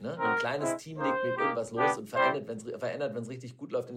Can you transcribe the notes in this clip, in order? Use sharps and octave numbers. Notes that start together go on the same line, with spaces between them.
C4 D#4 F#4 A#4
G#3 C4 E4
A#3 D#4 G4 C5
A#3 D#4 G4
B3 D4 G4
G3 C4 E4 G4 C5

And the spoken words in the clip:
Ne? Ein kleines Team legt mit irgendwas los und verändert, wenn es richtig gut läuft, in